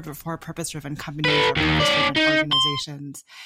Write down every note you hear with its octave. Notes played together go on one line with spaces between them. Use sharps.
A4 B4
D#2 D#3
C#4 D5
D#4
C6